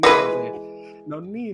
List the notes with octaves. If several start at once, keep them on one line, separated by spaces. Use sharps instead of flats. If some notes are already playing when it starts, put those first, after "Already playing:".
E3 G#3 B4